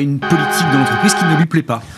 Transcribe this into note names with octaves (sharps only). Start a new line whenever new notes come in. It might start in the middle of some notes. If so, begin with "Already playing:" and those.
G#3 F#4 G5